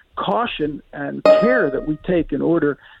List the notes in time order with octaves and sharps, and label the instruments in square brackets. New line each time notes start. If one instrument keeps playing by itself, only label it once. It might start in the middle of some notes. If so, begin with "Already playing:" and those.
[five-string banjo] D#5